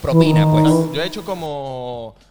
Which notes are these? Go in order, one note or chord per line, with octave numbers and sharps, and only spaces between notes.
E3
D#3
E3